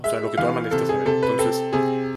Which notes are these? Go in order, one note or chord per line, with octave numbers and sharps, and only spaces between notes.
G#3 E5
E3 F5
C3 A4
G#4
C3 A4
B4
C4 A4
C3 G#4